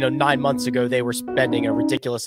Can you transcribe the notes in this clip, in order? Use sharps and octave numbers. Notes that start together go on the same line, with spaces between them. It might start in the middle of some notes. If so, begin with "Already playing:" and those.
Already playing: D#4
B3
B3
F#4
E4
D#4
C#4
D#4